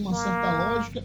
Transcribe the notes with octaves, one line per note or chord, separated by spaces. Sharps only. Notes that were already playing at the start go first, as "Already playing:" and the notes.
A#3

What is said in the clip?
uma certa lógica